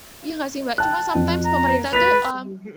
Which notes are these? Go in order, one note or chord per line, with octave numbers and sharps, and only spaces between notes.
G5 A5 F#6
F2
A#5
B4 A6 B6 F7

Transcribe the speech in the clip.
Iya nggak sih Mbak? Cuma sometimes pemerintah yes, tuh yes, um,